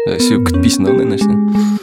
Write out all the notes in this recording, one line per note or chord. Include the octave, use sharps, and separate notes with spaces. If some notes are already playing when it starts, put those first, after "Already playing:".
Already playing: A#4
B3
C#4
G4
G#3
G#3